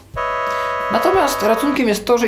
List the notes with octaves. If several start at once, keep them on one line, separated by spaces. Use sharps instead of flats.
B4 C#5 D#5 E5